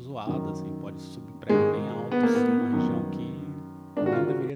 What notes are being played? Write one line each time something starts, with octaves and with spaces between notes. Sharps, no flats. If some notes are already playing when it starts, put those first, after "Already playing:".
Already playing: F2
F#2 D#3
G#2 D#3 G#3
B3
A#3
B3
F#2 D#3
G#2 D#3 D4
F#4
F4
F#4